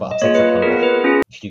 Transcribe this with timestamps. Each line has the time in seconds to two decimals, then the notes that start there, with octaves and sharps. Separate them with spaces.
0.11 D#5
0.22 A#3 F4 G#4 C#5
0.35 B4
0.49 B4
0.62 B3 F4 G#4 A#4
0.83 B4
1.04 C#4 F4 G#4